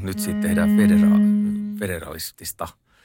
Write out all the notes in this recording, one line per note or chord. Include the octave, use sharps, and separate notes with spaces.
G#3